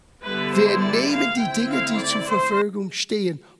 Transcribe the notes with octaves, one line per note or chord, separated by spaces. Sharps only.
D3 G3 B3 E4 B4
C5
D5
F5
D3 A3 C4 E4 G5
F5
D5
C5